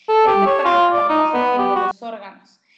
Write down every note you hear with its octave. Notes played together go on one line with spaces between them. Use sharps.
A4
G4
C#5
F4
D5
D#4
B3
G4
F#4